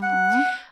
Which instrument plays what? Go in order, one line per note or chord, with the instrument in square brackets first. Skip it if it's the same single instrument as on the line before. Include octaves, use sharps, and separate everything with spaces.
[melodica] F#5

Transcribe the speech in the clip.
Mhm.